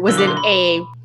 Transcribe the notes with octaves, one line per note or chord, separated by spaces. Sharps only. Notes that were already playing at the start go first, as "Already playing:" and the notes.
D3 F#3 A#3 E6
D6
C6
B5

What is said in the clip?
Was it a